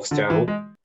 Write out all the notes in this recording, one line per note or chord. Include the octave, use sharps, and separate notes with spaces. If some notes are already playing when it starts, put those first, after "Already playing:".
D3
E3
G#3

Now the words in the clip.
vzťahu,